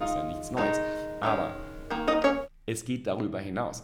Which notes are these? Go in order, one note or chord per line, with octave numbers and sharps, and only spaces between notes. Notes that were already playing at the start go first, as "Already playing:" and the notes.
Already playing: G#3 D#4 F4 F5
D#3 G#3 D#4
D#3 G#3 C#4
D#3 A#3
D#4 D#5
C#4 C#5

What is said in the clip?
Das ist ja nichts Neues. Aber es geht darüber hinaus.